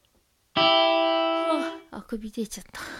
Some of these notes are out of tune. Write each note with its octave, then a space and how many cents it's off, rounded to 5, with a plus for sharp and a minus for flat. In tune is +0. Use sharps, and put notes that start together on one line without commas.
E4 +0 G4 +0